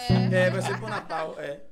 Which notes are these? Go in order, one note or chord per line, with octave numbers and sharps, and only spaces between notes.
B2 F#3 A3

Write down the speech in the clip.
É, vai ser pro Natal, é.